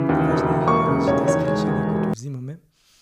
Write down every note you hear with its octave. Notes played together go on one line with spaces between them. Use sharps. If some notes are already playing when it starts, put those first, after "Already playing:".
Already playing: C#3 E3
D#2
E1
E3
A#3 C#6
C#3
E2 C#5
D#3 C#5
G#3
D#2
E1